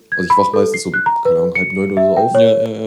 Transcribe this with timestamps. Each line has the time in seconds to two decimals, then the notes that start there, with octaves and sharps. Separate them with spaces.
0.12 G#6
0.30 B5
0.54 A4
0.74 C7
0.94 F#6
1.06 A#5
1.25 B4
1.55 C#7
1.97 E5
2.17 G5
2.35 C#5